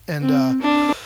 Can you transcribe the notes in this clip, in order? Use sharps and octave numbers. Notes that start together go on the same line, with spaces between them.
C4
D4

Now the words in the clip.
And uh,